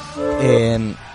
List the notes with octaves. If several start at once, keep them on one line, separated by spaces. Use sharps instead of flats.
D4 A4 C5 D5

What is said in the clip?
Eh,